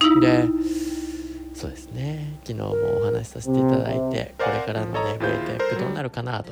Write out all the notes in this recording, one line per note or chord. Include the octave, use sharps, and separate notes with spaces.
D#4 E4
A#4
C3
C3
A#4 C5 D5 F5 F#5 G#5
F3
A4 C#5 D#5 A#5
D#2 E4 F4 G#4 C5 G6
A4 A#4 C5
F#3 G3